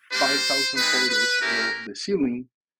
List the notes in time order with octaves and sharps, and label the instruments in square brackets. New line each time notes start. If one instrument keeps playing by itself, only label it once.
[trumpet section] G3 A#3 D4 G4 C5
G#3 C4 D#4 B4
B4
A3 C#4 E4 G4 A#4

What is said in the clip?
five thousand photos of the ceiling